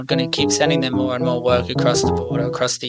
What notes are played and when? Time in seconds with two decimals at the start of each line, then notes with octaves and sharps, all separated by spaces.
0.10 E3
0.38 G2 G#4
0.66 E3
0.93 G2
1.20 E3
1.48 F2
1.75 C#3 E3
1.94 G4
2.03 F2 G#4
2.30 C#3 E3
2.40 B4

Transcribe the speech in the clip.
of going to keep sending them more and more work across the board, across the